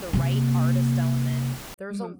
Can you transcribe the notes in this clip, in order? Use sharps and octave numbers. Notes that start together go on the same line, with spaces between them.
C3 A#3